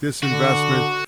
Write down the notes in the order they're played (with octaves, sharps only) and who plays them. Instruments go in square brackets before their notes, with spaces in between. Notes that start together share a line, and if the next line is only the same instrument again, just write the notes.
[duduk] D3 [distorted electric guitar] F#4